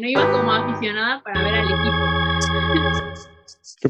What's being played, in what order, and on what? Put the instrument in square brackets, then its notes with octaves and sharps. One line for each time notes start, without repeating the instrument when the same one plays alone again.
[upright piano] G#1 G4 B4
[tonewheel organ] E2 G#4 C#5 G#6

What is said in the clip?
no iba como aficionada para ver al equipo. Qué